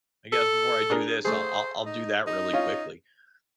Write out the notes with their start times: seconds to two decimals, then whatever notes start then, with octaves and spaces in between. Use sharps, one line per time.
0.33 A4
0.90 D4 G#4 A#4
1.25 A3 G#4 C5
1.86 D#4
2.27 D#4
2.53 C#4 F4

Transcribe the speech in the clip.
I guess before I do this, I'll I'll, I'll do that really quickly.